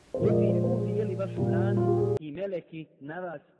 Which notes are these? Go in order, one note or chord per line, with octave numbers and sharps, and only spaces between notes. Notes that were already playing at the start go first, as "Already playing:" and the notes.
C5
A#2 F3 G#3 A#4
D#5
D5
C5
C5
G#4
A#2 G3 A#3
F4
G4
G#4